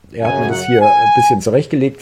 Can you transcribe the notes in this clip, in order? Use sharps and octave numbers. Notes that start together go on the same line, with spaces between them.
F#2 C#3 F#3 G#5
F#5
G#5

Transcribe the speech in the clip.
Er hat mir das hier ein bisschen zurechtgelegt.